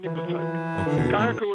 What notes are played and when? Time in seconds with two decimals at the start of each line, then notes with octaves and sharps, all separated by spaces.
0.05 E3
0.15 E3
0.26 F3
0.36 E3
0.87 D3
0.98 B2
1.18 A2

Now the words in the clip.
לי מושג. אוקיי. ככה קראו